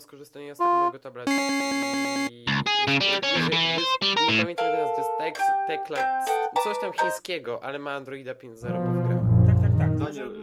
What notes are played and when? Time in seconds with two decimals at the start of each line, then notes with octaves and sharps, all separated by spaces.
0.60 F4
1.27 C#4 C7
2.47 C#2
2.66 G#4
2.87 C#3
3.01 G3
3.23 C#4
3.36 E2
3.53 E3
3.78 C5
4.02 G3
4.17 A#4
4.28 A2
4.58 A4 A#4 F5
5.35 G4 G6
5.95 C4 B5 G6
6.26 B3 A4 F#5 G5
6.56 B4 A5 A#5 D6
6.98 C5 D#5 A#5 G6
8.63 B2 F3
9.24 A#1 F#2 F3
9.72 D#3